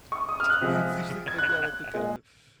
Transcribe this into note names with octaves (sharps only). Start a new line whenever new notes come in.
C#6
D#6
F6
F#6
C3 F3 G#3
G#6
F#6
F#6
A#2 G#3